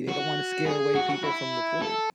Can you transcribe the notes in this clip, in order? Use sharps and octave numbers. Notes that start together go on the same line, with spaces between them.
F#4
G#4
F#4
F#4
E4
A4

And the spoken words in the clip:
They don't want to scare away people from reporting.